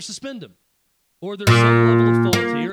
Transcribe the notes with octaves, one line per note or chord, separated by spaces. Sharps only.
A#2
A#3